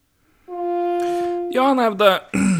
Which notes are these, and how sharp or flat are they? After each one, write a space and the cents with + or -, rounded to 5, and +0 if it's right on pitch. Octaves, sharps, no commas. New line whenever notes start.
F4 +0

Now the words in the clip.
Ja, nei, det